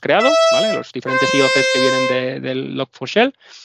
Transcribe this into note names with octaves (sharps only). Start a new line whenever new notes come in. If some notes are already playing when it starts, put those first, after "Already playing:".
E5
C5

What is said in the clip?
creado, ¿vale? Los diferentes IOCs que vienen del Log4Shell